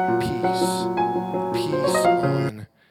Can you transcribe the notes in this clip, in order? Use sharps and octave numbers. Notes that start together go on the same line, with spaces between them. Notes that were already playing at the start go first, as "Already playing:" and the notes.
Already playing: F#3 F#5
A#2
A#2
F#3 F#5
F#3
A#2
A#2 G#5
F#3
F#3
A#2
A#2 C5
F#3 C#5
D#5
F3 F5
C#3